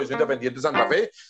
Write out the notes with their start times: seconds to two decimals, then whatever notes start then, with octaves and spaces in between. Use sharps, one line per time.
0.14 A#3
0.74 G3 D4 F4 F5 A#5